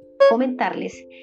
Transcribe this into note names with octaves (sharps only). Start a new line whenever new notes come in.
C#5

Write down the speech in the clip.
comentarles